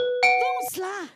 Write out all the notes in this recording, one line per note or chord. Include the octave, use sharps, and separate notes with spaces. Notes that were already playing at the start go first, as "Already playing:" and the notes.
Already playing: B4
F#5 D7